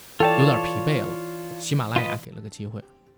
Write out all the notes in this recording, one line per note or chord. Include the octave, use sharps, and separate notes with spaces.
E3 F4 A4 C#5 D5 G5 A5
F4 B4 D#5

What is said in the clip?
有点疲惫了，喜马拉雅给了个机会，